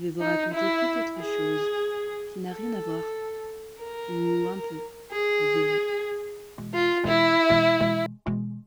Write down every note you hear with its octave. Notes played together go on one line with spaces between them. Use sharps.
D#4
E4
G#4
A4
A#4
G#4
F4
E4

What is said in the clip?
vais vous raconter toute autre chose, qui n'a rien à voir. Ou un peu, vous verrez.